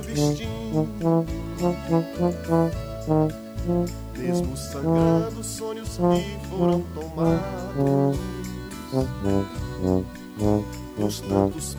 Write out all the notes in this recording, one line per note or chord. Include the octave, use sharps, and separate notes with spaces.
D3
D#3
E3
F3
E3
F3
E3
D#3
F3
F3
E3
F3
F3
E3
C#3
C3
G2
F#2
G#2
G#2
G2